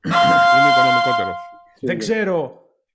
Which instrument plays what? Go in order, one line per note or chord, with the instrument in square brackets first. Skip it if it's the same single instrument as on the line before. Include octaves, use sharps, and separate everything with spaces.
[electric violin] F5 C6